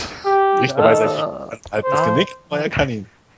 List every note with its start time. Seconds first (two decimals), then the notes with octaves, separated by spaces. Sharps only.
0.25 G4
0.78 A4
1.84 C5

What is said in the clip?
Bricht dabei sein ja, halb das Ja. Genick, aber er kann ihn.